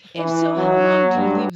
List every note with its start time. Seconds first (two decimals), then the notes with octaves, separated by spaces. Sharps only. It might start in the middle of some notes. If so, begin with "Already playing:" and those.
0.16 E3
0.57 F#3
1.16 G2